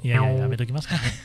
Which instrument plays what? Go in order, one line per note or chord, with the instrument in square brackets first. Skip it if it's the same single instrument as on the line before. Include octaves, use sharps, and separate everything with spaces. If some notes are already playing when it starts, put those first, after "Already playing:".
[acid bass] C3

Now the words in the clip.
いやいや、やめときますかね。